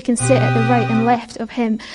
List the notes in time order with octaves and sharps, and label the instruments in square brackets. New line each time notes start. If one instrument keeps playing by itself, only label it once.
[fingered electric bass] B2 [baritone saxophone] C4 [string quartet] G4 [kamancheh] D#6 F#6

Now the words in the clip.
can sit at the right and left of him.